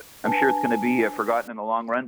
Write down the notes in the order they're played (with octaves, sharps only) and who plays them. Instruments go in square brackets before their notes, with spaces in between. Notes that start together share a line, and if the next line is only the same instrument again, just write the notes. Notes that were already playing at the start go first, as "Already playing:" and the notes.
[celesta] D4 B4 G#5 A5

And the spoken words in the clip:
I'm sure it's going to be uh, forgotten in the long run.